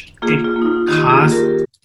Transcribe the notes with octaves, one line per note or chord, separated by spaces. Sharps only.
A#3 F4 G#4
F4
A#3
D#4
F4
D#3 D#4 G4
F4 G#4
A#3
G4 A#4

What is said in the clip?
एक खास